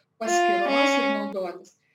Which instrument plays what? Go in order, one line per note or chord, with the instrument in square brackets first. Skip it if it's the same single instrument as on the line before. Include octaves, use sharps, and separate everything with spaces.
[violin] F4
C#4